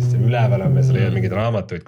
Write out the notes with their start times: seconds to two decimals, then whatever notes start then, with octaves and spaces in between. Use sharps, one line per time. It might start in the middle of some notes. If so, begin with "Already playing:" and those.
Already playing: B2
0.65 C3
0.94 A#2
1.24 A2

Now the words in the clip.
siis seal üleval on veel, sa leiad mm -hmm. mingeid raamatuid,